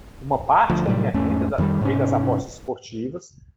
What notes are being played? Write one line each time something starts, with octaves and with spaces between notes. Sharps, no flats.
D2 F3
A2 C3 F#3 G3
E2 G#2 A3 C#4
F2 D#3 F3 G3
G#2 C3 C#4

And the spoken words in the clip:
Uma parte da minha renda vem das apostas esportivas